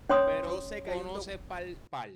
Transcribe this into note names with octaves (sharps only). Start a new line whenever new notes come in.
C#4 C#5 C6 D#6 E6